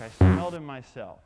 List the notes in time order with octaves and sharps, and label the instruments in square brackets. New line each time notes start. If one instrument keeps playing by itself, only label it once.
[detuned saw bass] F#2